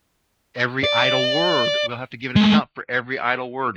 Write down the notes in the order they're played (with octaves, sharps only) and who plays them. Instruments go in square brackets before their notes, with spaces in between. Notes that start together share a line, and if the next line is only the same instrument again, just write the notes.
[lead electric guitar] D5
G#3 A3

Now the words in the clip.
every idle word. We'll have to give an account for every idle word.